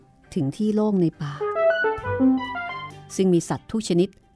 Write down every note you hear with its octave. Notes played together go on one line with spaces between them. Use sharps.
G#4
E5
F#6
A4
B4
C4
B5
F5
C6